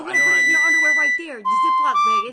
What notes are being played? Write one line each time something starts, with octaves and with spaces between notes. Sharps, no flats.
B6
C6
D6